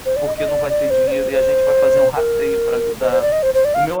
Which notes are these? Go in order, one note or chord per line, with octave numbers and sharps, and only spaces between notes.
C5
D5
D#5
D#5
D5
D5
C5
D5
C5
C5
A#4
C5
C5
D5
D#5
C5
C5
D5
F5